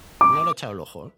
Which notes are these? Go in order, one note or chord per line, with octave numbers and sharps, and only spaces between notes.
D6